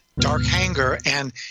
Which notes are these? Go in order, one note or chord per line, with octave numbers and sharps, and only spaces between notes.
D2 G#2 B2 B3 F6